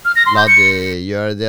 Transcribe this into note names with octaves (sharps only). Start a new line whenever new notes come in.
F6
A#6
C6
G6
C#7